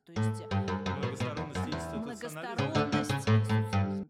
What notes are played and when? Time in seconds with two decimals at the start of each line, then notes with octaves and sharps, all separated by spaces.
0.16 A2
0.51 G2
0.68 F#2
0.86 F#2
1.03 B2
1.20 B2
1.37 E2
1.55 F#2
1.72 E2
2.58 C#3
2.75 D2 D3
2.92 D2 D3
3.09 C#3
3.27 A2
3.49 A2
3.73 G2